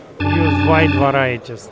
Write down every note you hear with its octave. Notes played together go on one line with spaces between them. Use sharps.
F#2 D4 G#5 A5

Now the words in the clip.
use wide varieties.